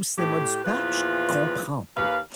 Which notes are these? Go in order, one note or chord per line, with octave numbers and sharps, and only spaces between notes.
A2 G4
E2 A#2 E3 F3 F4 B4
D#2 B4 F5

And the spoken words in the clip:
au cinéma du parc, je comprends pas.